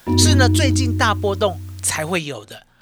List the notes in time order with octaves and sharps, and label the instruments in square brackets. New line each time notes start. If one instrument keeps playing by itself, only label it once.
[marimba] F#2 B3 D#4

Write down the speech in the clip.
是嗯呢最近大波动才会有的，